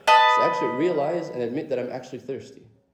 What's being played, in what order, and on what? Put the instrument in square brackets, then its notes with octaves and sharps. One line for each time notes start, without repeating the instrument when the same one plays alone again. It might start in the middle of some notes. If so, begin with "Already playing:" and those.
[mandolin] B4 D#5 A5